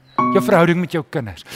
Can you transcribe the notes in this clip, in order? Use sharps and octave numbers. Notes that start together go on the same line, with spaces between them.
B2 C#6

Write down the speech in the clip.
jou verhouding met jou kinders.